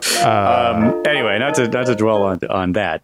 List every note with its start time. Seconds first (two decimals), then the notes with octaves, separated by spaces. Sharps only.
0.12 F4 A#4 F5
0.46 C5 F5 A5
0.80 D4 F4 A4 D#5 A#5
1.13 A4 D#5 G5 A#5
1.48 D#4 A#4 D#5 A5
1.81 C5 D#5 A#5
2.15 D4 A4 D5 A5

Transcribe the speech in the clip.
Uh, um, anyway, not to not to dwell on on that.